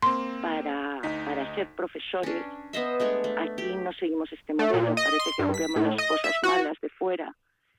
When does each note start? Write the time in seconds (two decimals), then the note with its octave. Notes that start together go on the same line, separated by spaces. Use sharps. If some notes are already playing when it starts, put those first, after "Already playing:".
0.02 A#3 C4 C6
1.03 D2 D#4 B6
2.23 C#4 D4
2.73 B3 C5 D#5 E5
3.00 G#3 A3 D4 C#5
3.24 A3
3.58 G4
4.59 A3
4.74 A#2
4.97 D#5
5.19 C6
5.39 G2
5.54 B6
5.76 A2
5.98 D#5
6.24 E5
6.44 F#4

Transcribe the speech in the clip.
para, para ser profesores, aquí no seguimos este modelo, parece que copiamos las cosas malas de fuera,